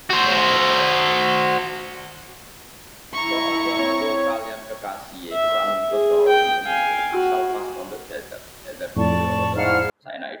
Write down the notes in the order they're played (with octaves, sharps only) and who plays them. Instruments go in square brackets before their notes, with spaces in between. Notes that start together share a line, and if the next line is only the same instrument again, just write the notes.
[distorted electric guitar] F#4 C5
[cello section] E4 [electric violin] A#5 C#6
[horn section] C4 C#5
[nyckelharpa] E5
G#4
G5
F5 G#5
F#4
[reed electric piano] F2 A2 [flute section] D5 A5 C#6
[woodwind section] G#2 E4 F6 [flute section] F5 F#5